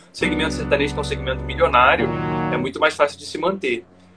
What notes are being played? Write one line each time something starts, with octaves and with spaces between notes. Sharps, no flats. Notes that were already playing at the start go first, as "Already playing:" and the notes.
C#2 F#3 B3 D4
A#2 D#3 F#3 A#3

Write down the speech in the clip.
segmento sertanejo, que é um segmento milionário, é muito mais fácil de se manter.